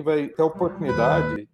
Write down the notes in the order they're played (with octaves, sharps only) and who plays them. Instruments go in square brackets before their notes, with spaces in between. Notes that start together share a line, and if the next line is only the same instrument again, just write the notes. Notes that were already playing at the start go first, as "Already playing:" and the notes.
[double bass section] G3
[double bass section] D#2 [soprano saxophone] B4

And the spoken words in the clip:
vai ter a oportunidade